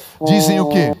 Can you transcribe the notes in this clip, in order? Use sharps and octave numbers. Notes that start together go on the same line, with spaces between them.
D#3
D3